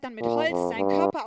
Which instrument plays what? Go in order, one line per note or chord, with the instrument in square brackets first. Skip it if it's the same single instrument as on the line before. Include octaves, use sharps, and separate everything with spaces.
[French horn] A#2
F2
G2